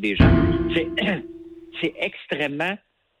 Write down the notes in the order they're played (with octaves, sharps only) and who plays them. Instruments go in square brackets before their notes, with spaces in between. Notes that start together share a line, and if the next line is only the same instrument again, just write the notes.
[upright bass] E4 F4